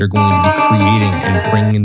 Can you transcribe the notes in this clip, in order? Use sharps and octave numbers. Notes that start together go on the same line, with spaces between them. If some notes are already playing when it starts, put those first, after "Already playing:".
D4
D4
D#4
D4
D4
C#4
C4
A#3
G#3
A3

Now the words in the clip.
are going to be creating and bringing